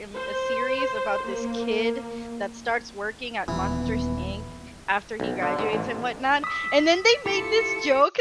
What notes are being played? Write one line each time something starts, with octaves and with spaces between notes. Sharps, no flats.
C5
A#3
D#1 E3 B3
B1
D3
G#2
A1
D#6 E6 B6
E4 F4 G4 A4 C#7